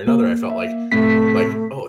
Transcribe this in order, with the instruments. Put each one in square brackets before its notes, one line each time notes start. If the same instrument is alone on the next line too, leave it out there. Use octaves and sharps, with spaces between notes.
[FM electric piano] A#3
[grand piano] E5
[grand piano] A2 C3 [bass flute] A3 [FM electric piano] B6